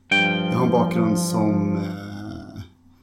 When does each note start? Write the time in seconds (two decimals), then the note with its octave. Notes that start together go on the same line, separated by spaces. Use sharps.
0.11 G2 F3 G5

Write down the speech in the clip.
Jag har en bakgrund som eh,